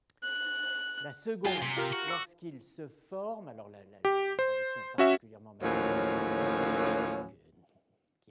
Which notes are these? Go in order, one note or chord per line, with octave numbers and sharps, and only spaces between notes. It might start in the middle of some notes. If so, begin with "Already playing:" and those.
F#6
F#3 F4 A4 G5 G#5
C3
F4 G4 A#4
F#4
D6 E6 C#7
G4
C5
C#4 F#4 E5
D#2 A2 F3 F#3 C#4